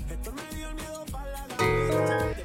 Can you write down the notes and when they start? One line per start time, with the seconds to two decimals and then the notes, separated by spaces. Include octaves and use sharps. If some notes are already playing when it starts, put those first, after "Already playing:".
1.59 A2 D#3 F#4 F#5 A#5 D#6 B6 C7
1.90 D#4 B4 C5 D#5
2.09 G#5 G6 G#6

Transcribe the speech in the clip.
Esto me dio el miedo para la gaveta. De